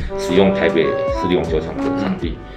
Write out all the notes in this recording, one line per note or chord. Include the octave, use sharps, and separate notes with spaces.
G3
G3
C#5
E4
E2
C#4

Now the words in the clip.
使用台北市立网球场的场地。